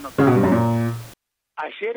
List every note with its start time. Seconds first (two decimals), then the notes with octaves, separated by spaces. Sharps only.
0.18 C#3
0.27 B2
0.35 G2
0.43 F#2
0.52 A#2